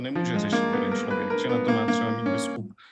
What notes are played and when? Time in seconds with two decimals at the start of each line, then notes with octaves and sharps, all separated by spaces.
0.15 F3
0.34 G#3
0.53 A#3
0.73 B3
0.91 A#4
1.10 B4
1.30 A#4
1.49 B3
1.68 A#3
1.88 A#3
2.26 C#4